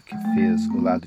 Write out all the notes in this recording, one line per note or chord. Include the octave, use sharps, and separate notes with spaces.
F3 G#3
A3
F3
A3
F#2
F3 B3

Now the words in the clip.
que fez o lado